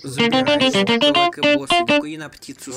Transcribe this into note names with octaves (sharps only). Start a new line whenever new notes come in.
A#3
C4
D4
C4
G3
A#3
D4
F4
D4
F4
D4